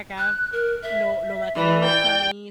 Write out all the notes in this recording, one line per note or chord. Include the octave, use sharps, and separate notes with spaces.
F#6
A#4
E5
E3 D5
G5